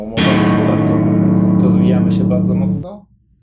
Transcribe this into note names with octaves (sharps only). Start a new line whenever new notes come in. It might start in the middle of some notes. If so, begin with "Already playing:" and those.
F#2 A2 D#3 F#3